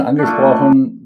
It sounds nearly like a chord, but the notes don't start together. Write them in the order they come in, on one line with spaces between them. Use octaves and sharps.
D4 A3 A#2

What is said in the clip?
angesprochen,